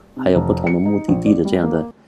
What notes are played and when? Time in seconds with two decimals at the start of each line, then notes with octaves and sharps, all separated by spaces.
0.17 C3
0.35 F1
0.67 C#7
0.85 D#4
1.08 A#1
1.26 D5
1.45 G3
1.63 A#3